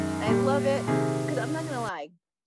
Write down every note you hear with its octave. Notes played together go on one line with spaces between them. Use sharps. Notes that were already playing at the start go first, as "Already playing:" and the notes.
Already playing: F#2 D#3 G#3
A#2 G3 G4
C3 D#3 G#4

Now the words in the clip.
I love it. Because I'm not gonna lie,